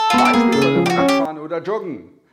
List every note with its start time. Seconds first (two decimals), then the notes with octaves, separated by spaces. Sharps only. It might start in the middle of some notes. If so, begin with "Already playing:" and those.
Already playing: A4
0.10 F4
0.13 B3
0.18 F#4
0.25 G4
0.33 A#3 G#4
0.52 C#3 A4
0.62 G#4
0.76 F3
0.86 G4
0.90 F#4
0.98 C#4
1.08 G4